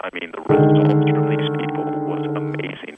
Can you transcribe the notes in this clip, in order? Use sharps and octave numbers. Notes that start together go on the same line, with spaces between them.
D3 D#3 G#3